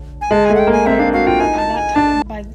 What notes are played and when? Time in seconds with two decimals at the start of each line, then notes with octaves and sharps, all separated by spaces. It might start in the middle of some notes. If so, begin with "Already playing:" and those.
0.21 G#5
0.31 G#3 A5
0.45 A3 G#5
0.55 F#5
0.59 G5
0.67 A#3 G#5
0.86 C4 E5
0.99 D4 F5
1.13 F#4 F5
1.27 F4 G5
1.40 D#4 G#5
1.58 A5
1.77 G#5
1.95 D4 A5